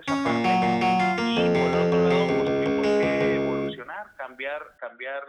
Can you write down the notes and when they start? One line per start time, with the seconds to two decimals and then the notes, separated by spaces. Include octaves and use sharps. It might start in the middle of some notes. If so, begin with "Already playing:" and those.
0.08 C#4
0.26 A#2
0.44 F#3
0.62 A#2
0.81 F#3
1.00 F4
1.18 A#3
1.37 F2
1.55 C3
1.73 F2
1.92 F2
2.11 C3
2.29 C#2
2.47 C#2
2.66 C#2
2.84 G#3
3.03 C#2
3.21 C#2